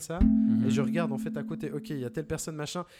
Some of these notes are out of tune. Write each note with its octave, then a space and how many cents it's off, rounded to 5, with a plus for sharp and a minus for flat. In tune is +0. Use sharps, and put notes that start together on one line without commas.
A3 +0 C4 +0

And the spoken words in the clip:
ça mhm. et je regarde en fait à côté. Ok, il y a telle personne machin.